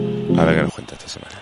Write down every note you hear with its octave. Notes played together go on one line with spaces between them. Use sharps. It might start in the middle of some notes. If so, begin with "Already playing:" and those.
Already playing: C3 F3 G#3
C3 F3 G#3